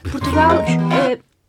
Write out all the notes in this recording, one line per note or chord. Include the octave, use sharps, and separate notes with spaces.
C#3 E3 C6
A4 A#4 A#5
G#3 A3
E3 B3 F#5
G3
C3 D#3 C4 E4 F4